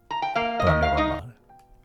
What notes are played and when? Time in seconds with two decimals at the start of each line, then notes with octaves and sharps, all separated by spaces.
0.11 A#5
0.22 G5
0.35 A#3 F5
0.60 D#5
0.67 D#3
0.82 F5
0.97 D#4 D#5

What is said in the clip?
不然没有办法了。